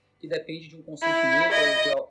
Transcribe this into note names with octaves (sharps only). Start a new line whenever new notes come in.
E4
D#5